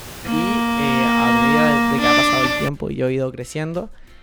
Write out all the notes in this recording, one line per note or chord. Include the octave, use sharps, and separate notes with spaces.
A#3
D4